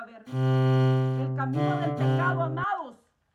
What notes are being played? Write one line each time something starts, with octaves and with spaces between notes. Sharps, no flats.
C3
D3
C3